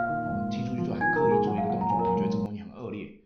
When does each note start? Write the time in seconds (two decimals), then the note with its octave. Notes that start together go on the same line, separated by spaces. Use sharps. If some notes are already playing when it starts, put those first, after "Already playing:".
Already playing: A#2 F5 F6
0.09 D#3
0.32 G#2
0.55 B3
0.78 F3
1.01 D#3 G#5 G#6
1.16 A#4 A#5
1.24 G#2
1.31 G#4 G#5
1.46 F#3 F#5
1.58 F5
1.69 A#2 F#5
1.81 A#5
1.90 F#3 G#5
1.99 A#4 A#5
2.15 G#2